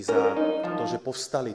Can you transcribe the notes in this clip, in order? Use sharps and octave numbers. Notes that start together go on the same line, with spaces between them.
C#4 A#4
D#4
F3